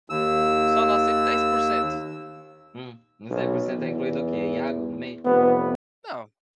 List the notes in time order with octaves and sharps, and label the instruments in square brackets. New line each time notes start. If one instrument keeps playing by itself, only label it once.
[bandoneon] D#2 E6
[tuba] B1
E2
[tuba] F1 [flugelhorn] B3